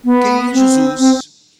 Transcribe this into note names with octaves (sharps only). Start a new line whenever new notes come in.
B3
C4
C4